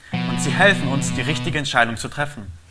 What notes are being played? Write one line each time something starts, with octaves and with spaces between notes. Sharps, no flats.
B2 F3 F#5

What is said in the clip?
Und sie helfen uns, die richtige Entscheidung zu treffen.